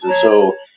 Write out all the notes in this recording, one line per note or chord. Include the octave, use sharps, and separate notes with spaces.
C#5 A5 A#5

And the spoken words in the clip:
And so